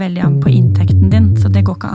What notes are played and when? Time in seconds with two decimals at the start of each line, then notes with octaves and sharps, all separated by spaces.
0.23 C#3
0.46 B2
0.68 G2
0.89 F#2
1.11 F#2
1.32 A2
1.41 G2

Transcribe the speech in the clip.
veldig an på inntekten din, så det går ikke